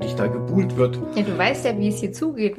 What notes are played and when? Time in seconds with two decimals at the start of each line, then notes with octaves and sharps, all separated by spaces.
0.01 B2 C#5
0.18 B4
0.26 B2
0.52 B2
0.76 B2
1.02 B2 D#4
1.26 B2
1.35 F#4
1.51 B2 F#4
1.69 G#4
1.77 B2 A#4
2.02 B2